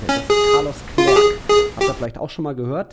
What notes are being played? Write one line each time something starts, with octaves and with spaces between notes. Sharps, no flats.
C#4
G#4
F4
G4
G#4
G#4
G4